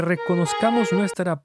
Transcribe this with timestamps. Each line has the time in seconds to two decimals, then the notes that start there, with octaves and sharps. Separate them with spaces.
0.17 A#4
0.45 G#4
0.73 A#4